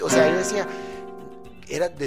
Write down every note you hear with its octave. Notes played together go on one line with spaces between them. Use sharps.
F#3 A#3 C4 F4 G4 D#5